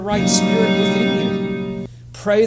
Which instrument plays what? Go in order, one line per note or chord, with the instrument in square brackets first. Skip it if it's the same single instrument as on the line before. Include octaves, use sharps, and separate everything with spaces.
[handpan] C#3 F#3 A#3 [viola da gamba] G3 D#4